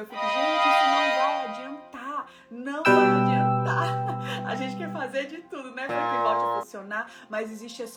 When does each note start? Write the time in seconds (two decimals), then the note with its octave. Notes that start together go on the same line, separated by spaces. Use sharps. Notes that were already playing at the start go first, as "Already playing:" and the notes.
0.13 D#5 F5 G5 B5 D#6
2.85 B2 G3 B4 G5 E6
5.89 A#2